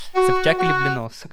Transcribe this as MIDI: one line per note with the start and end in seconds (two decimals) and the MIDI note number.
0.15 0.53 66
0.58 0.94 66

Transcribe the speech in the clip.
Собчак или Блиновская?